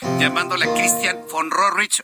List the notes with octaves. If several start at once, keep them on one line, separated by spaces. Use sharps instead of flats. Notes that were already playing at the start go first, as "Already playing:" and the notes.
C3 F3 C4
D#3 A#3 F4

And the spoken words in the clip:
llamándole a Christian von Rohrich.